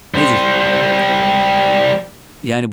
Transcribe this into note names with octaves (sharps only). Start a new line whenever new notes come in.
G3 C5